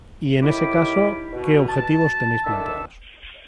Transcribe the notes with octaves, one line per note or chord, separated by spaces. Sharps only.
A2 D#3 E4 G4 B5 D6
B2
A5
D3 D#3 E5 E6